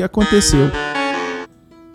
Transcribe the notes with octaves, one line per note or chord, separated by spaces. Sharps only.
D#3
F#3
D3
C#4
F2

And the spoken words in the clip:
aconteceu.